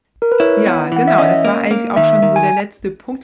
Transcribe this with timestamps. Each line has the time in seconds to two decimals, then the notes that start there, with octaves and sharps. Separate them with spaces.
0.22 A#4
0.32 B4
0.40 E4 C#5
0.66 B3
0.92 E3 F#5
1.08 E5
1.18 C#4 D#5
1.45 A#3
1.71 A#3
1.96 D#3 E5
2.23 D#3
2.36 G#5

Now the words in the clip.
Ja, genau, das war eigentlich auch schon so der letzte Punkt.